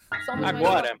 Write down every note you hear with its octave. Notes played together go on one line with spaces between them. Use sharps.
F6 G#6 A#6 B6
G#2 D3
A#1 A#2 B4 F6 E7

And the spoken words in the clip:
Somos Agora.